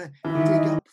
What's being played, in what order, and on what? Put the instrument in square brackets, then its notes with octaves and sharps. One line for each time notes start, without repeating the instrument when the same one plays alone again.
[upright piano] E3 [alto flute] E5
[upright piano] D#3
[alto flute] D#5